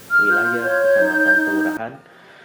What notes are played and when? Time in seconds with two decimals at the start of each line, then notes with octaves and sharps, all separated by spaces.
0.10 F6
0.28 F4 G6
0.64 C#5 G6
0.99 D#4
1.35 D#4